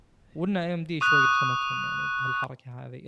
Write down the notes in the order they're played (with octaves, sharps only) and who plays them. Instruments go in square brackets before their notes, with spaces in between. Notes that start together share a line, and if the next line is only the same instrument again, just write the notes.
[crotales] C#6 D#6 F#6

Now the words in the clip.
وان AMD شوي لخمتهم يعني بهالحركة هذه.